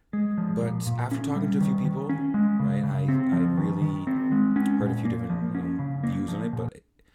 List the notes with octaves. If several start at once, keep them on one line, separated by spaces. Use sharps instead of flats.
G#3
F3
A#2
A#2
C#4
G3
D#3
D#3
C#4
G#3
C#3
C#3
C4
F3
D#3
D#3
C4
G#3
C#4
A#2
A#3
F3
C#4
C#3
A#3
F3
A#2